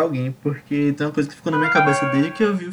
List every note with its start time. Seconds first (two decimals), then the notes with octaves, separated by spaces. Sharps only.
1.52 B4
1.64 F5
1.75 G5
1.86 C#5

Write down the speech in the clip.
alguém, porque tem uma coisa que ficou na minha cabeça desde que eu vi o